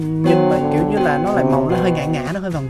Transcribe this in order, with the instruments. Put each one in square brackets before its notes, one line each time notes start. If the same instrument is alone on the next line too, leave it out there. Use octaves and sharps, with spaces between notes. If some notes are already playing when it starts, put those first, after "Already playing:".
[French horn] F#3 [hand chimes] B3 F#4 C5 G5
[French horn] D3
[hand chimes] B3 F#4 C5 G5
[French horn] C3
[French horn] B2 [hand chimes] B3 F#4 C5 G5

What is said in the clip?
nhìn mà kiểu như là nó lại màu nó hơi ngã ngã nó hơi vàng